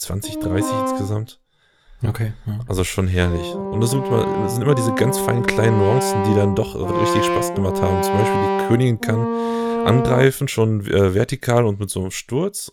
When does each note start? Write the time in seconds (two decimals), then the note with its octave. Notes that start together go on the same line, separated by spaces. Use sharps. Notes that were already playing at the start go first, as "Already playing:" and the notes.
0.24 D#4
0.60 C4
3.16 F3
3.53 G3
3.89 G3
4.63 C4
4.99 G3
5.36 G3
6.82 F3
7.55 G3
9.02 A#3